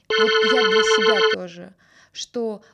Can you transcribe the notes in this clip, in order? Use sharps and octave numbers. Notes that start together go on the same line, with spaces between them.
A4 C6 F#6